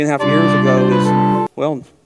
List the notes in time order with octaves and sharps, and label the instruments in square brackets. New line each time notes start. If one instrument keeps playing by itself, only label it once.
[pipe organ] C3 G3 D4 F4 [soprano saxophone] D5
[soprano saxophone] D5
C5
B4
A4